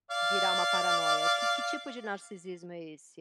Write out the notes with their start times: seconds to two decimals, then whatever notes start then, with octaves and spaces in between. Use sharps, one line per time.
0.11 D5 F5